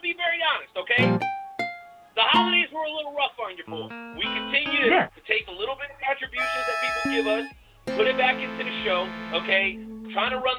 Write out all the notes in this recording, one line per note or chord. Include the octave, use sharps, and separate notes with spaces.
A#2 F3 G3
G5
F5
A3 F4 A#5
A2
A#3
A3 C4 B4
C#4 D#4 C#5 D#5
E5 G#5 A6
C#4
E3 F3 A3 C4 A4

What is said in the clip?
to be very honest, okay? The holidays were a little rough on your boy. We continue to, Yeah. to take a little bit of contributions that people give us, put it back into the show, okay? Trying to run